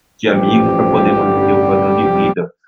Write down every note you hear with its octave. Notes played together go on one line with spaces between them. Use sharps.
A1 G2 F3 G4
A1 G2 D3 G3
F2 C3 G3